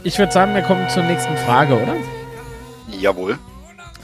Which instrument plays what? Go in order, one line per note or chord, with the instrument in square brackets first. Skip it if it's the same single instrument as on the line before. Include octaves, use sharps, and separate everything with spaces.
[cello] C3 A#4 [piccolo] F#5